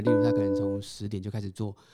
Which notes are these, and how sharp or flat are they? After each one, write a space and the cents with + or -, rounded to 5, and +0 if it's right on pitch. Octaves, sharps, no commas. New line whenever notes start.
D4 +20 B4 +15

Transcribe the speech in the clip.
例如他可能从十点就开始做，